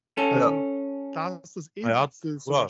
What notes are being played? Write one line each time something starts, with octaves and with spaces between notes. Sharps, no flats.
C#4 A4